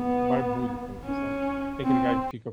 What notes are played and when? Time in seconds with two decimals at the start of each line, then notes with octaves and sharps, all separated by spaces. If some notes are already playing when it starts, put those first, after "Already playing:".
Already playing: B3
1.05 C#4
1.84 C4